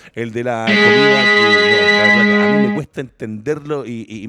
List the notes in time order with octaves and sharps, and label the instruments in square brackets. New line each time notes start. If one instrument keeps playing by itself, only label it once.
[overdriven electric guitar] G#3 [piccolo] B6